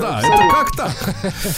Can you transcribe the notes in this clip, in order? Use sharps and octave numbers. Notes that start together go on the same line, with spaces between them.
A#5
G#5
A#5
C#6